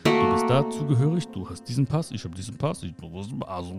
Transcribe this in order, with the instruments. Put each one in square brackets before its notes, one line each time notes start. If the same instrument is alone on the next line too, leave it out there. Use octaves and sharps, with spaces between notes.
[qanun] A3 A#3 F#4 E5